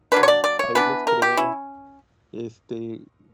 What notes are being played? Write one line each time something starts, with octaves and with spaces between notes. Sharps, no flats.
F#3 A#3 D4 B4
C#5
D5
D5
C#5
E3 B3 D4 B4
A#4
G4
C#4 E4